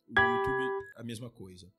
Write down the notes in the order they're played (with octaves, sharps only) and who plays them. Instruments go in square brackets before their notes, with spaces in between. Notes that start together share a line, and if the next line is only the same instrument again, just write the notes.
[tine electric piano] G4 B5 [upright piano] G#6